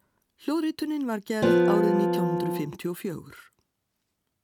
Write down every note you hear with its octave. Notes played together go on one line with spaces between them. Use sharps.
F3 B3